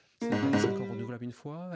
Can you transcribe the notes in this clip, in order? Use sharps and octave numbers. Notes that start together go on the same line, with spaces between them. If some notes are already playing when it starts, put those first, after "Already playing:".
A#3
G#2
C#3
G#2
G3